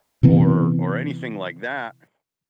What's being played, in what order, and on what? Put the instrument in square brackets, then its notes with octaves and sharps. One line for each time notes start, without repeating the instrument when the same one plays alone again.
[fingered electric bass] C3 E3 B3